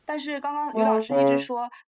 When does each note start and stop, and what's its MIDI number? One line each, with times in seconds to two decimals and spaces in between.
0.75 0.98 57
1.10 1.34 49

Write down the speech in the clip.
但是刚刚于老师一直说。